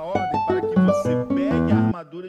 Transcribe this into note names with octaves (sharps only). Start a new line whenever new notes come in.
F#5
A5
F#4
A4
F#3
D5
B2
C#4
E2
A2